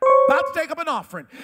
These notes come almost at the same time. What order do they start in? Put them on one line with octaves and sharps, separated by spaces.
C5 C#6 C#5